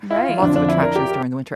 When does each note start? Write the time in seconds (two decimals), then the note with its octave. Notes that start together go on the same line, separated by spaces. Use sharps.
0.11 E4
0.16 F4
0.42 F2 D3 F3 D4
0.56 D4
0.68 E4
0.82 A#4
0.96 G4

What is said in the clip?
Right. Lots of attractions during the winter.